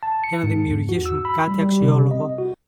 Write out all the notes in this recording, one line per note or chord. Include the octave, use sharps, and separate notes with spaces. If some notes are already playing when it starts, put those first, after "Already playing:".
A5
C#7
G#2
E2
F#4
E6
B5
G3
G3
C3
D#5
F#4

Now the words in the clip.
για να δημιουργήσουν κάτι αξιόλογο